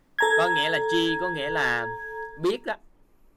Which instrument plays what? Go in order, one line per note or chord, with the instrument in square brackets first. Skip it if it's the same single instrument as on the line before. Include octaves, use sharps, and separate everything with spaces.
[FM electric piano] A4 A#5 G#6